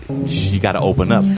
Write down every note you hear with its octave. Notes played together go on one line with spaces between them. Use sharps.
C#3
E2
G2
C#3
G3